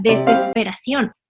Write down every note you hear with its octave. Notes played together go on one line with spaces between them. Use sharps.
C3 D5
G3 C4 F5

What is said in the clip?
desesperación,